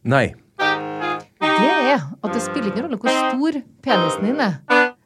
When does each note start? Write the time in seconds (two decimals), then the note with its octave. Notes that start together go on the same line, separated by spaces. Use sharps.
0.60 G#2 D#3 D#4 G4
1.01 F4 G#4
1.42 D#4 G4
2.24 G2 F3
3.06 C4 D#4
3.88 G2 D#3 C4 D#4
4.69 B3 D4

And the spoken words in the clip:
Nei. Det er at det spiller ikke noen rolle hvor stor penisen din er,